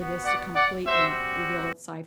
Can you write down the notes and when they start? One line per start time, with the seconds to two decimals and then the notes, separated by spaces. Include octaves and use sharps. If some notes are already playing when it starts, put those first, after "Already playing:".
Already playing: B3 F#4
0.23 D5 F#5
0.55 D5 F#5
0.85 G3 C4 F#4 C5 E5